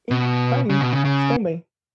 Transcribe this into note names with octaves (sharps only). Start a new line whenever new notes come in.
B2
C#3
B2
C#3
C#3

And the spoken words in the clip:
E tá indo, estão bem.